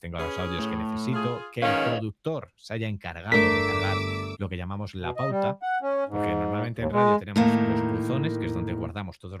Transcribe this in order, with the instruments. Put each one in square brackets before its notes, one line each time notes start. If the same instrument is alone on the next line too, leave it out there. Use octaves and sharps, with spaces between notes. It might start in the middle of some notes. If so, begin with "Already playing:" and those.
[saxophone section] C#4 G#4 [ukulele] B4
[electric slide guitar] A2
[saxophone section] F4 G#4
[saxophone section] G#2 D#3 C#4 [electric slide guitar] B4 C#5 D#5 [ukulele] F5
[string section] G1 D6 E6 [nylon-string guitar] A3 D4 A#4 [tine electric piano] B6
[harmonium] B2
D#5
G3
F#5
C#4
G#2
D#2
G#3
[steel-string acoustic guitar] A2 D#3 A#3